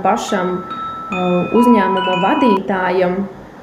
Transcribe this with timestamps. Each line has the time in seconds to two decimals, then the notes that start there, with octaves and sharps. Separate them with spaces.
0.29 E6
0.71 E6
1.12 D#6 D#7
1.55 B5
1.97 F#6 F#7
2.04 E7
2.13 D#7
2.21 E7
2.40 B5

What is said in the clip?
pašam uh, uzņēmuma vadītājam,